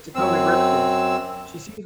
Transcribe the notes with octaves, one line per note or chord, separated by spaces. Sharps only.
F#2 C4 E6